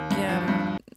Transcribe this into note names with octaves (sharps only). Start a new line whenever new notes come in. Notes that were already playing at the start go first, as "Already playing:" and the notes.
Already playing: D#2
G2
F3
G2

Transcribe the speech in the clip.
eh,